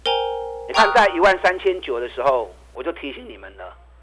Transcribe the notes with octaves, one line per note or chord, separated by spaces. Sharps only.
A#4 C5 G5 G#5 A#5
G5 A#5 C#6 D#6 F6 F#6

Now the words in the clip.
你看，在一万三千九的时候，我就提醒你们了，